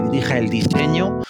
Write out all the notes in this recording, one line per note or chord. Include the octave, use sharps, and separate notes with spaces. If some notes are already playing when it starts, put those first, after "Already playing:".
Already playing: F#2 E3 B3 A4
E2 B2 A3 F#4 B4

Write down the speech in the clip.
dirija el diseño